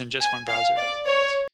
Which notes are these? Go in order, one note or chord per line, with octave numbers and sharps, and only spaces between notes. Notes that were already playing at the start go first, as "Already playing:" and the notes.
G#5
F5
D5
C#5